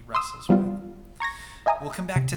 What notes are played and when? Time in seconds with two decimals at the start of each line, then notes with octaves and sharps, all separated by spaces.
0.15 C6 D#6 E6
0.49 F3 G3 B3 F4
1.20 A#5 C#6 G#6 A#6
1.66 D#5 E5 G#5 A#5 D#6
2.16 C3